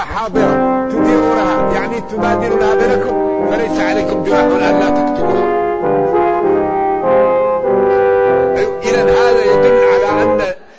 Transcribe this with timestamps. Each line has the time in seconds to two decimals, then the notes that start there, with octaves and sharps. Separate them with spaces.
0.35 F2 D3 G3 C4
0.95 G#2 D#3 G3 C4 D#4
1.56 F2 C3 D#3 G3
2.17 G#2 F3 G#3
2.47 G4 B4
2.78 G#2 G3
3.07 D#4 G4
3.38 G2 F3 G#3
3.69 C4 D#4
3.99 F2 D#3 G3
4.29 B3 D4
4.60 C3 F3 G#3 B3 D4
5.20 B2 G3 F4 G#4
5.81 G2 D3 F3 G#3 G4 B4
6.11 F4 G#4
6.42 G#2 F3 G#3 D#4 G4
7.03 C3 F3 G#3 G#4 C5
7.63 B2 G3 G4 B4
8.24 F2 C3 F3
8.85 G2 D3 F3 G#3 G4 B4
9.46 G2 D3 G3 G4 B4
10.06 G#2 D#3 G#3 G#4 C5